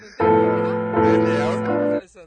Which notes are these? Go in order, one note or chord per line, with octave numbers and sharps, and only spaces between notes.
A2 F3 B3 F4 A4
A2 F3 B3 F4 A4
B3 D4 F4